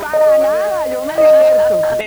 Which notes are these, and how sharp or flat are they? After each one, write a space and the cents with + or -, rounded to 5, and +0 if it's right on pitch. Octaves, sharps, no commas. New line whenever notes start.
D#5 -15
D#5 -10